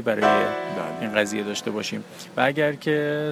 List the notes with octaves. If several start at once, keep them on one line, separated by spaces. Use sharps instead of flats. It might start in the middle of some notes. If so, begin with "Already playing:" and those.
E4 F#4 C5 D5 E5 F#5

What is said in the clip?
برای بله. این قضیه داشته باشیم و اگر که